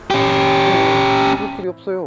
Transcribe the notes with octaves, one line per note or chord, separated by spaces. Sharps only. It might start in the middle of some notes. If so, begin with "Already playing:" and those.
C#4 G4